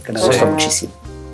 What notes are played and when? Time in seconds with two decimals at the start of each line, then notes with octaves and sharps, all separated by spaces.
0.21 F#3
0.26 C3
0.31 G2
0.37 D#3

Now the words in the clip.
que me gusta muchísimo.